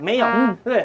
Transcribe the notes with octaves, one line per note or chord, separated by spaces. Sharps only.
A#3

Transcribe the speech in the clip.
没有，嗯，对不对？